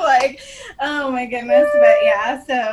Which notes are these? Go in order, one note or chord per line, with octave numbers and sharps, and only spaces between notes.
D5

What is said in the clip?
Like, oh my goodness. But yeah, so